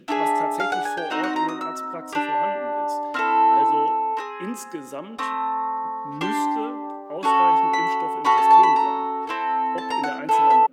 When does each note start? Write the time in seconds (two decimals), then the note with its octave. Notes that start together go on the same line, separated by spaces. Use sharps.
0.08 D4 F4 G#4 E5
0.60 F5
0.72 F#5
0.85 G#5
0.97 G5
1.10 C4 D#4 F#4 F#5
1.24 F#5
1.36 A#5
1.49 D#6
1.61 E6
2.13 D4 G4
3.14 C4 E4 A4 F6
4.17 C4 E4 G#4
5.18 A3 C4 D#6
6.21 D4 G4 C6
7.23 C#4 F#4 A4
7.73 B5
8.25 C#4 F#4 A4 B5
8.38 A5
8.51 A5
8.63 B5
8.76 A#5
9.27 C4 E4 A4
9.78 A5
9.90 A#5
10.03 F#5
10.29 B3 E4 A4
10.50 E5